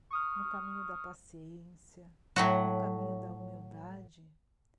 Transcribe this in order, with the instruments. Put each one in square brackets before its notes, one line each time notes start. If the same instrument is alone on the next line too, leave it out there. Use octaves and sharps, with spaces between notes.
[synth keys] C#6 D#6 F6
[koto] A2 F#3 F#4